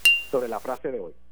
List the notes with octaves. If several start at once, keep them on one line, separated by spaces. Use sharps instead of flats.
F7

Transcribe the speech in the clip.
sobre la frase de hoy,